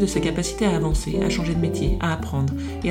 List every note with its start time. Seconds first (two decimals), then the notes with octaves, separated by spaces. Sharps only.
0.16 D3 E3
0.65 F#3 G#3
1.14 F3 G3
1.62 F3 G3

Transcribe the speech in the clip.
de sa capacité à avancer, à changer de métier, à apprendre et